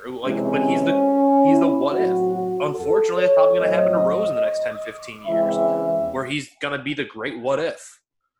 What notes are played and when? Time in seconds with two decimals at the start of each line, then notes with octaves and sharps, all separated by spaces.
0.23 C3 E3 G#3 C4 C#4
1.49 E4
1.90 A2 F#3 C4 F#4
2.32 F#4
2.74 A4
3.17 C#5
3.57 A2 F#3 A3 C4 D#5
5.25 C#3 E3 G#3 C4 E5
5.67 E5